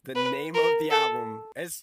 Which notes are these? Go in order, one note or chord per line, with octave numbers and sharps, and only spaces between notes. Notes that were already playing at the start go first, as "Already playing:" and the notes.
B4
A#4
A4